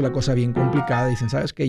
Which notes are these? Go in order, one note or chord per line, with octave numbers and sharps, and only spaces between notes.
C4 F#4
B2 F3 G3 F4 G4 A4
F5 F#5 A#5 D6 F6
G#5 A#5 D#6 A6